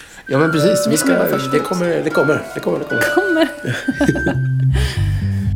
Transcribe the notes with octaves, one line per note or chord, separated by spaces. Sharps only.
G6
F#6
F6
C5 D5 E6
E6
B4 C#5 F#6
F6
A4 B4 E6
G#4 A#4
F4 G4
E4 F#4 F6
D#4 F4
C#4
D4
D#4
D4 E4 F#6
D4 E4
C#4 D#4
G6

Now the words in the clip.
Ja, men precis. Vi ska, det, kommer, det kommer. Det kommer. Det kommer. kommer.